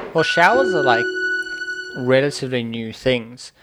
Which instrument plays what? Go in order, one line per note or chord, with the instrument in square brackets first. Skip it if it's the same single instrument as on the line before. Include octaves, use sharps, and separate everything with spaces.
[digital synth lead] F#6
[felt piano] E4 F#4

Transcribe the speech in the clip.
Well, showers are like relatively new things.